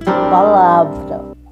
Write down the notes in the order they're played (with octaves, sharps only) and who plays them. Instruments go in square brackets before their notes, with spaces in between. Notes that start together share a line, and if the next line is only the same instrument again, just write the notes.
[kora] G3 C4 D4 A#4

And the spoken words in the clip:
palavra,